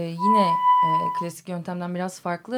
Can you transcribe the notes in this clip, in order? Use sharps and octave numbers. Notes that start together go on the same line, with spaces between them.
B5